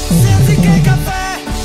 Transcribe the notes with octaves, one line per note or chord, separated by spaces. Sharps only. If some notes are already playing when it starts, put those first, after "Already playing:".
E3
A#2
G2
C3
D3
F3
E3
D3
C3